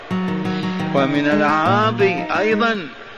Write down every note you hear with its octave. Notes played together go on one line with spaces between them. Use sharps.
F#3
D#3
F#3
F#3
D#3
D#4
D#4
G#3
D#4
A#2
A#2
F3
D#4
D#4
G#3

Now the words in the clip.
ومن الأعراب أيضا